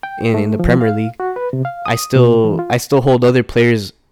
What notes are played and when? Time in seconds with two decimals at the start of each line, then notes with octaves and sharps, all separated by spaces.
0.03 G5
0.34 A3
0.59 F3
0.81 F5
1.20 F#4
1.36 B4
1.53 C3
1.65 F5
1.86 D#6
2.16 B2
2.44 E3
2.59 F4